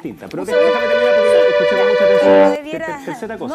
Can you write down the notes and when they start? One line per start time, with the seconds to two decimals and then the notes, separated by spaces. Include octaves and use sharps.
0.48 B4 D5
2.21 G2